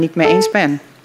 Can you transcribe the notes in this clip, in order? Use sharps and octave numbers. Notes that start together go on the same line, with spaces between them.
A4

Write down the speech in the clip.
niet mee eens ben.